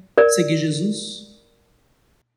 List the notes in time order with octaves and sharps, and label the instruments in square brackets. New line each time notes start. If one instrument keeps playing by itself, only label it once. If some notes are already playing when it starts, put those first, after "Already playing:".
[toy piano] A#4 D5